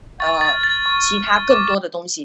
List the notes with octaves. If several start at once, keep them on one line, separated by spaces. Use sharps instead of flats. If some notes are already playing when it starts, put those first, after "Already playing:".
C#6 A6
A6
F6
A6
C#6
F6
D6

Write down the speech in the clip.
呃其他更多的东西。